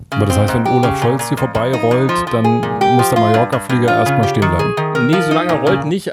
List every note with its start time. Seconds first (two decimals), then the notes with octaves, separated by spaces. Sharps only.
0.12 C#3
0.30 C4
0.48 G#2
0.65 G4
0.83 C#3
1.02 A#2
1.19 A#2
1.37 F2
1.55 F2
1.73 D#4
1.91 F2
2.09 F3
2.27 F3
2.44 G#4
2.63 A#2
2.81 G4
2.99 F3
3.16 F4
3.34 G2
3.52 G2
3.69 G2
3.88 F4
4.06 C#3
4.23 G4
4.42 D#3
4.59 G#4
4.77 D#3
4.95 A#4
5.13 F3
5.31 D#4
5.49 A#2
5.67 C#3